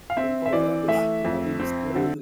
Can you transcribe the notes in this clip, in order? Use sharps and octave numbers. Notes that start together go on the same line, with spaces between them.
F5
C4 E5
E5
E3 D5
A3 E5
F2
C4
D3